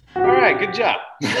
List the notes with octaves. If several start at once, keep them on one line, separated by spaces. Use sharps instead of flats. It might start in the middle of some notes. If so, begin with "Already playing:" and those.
F#4
G4